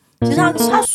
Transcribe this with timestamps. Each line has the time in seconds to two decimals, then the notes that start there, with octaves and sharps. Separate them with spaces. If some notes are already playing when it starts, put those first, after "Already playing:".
0.22 A#2 A#3
0.37 D#3 B4
0.55 A3 A#3
0.70 B3 G4 A4 A#4 C5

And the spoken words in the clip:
其实他他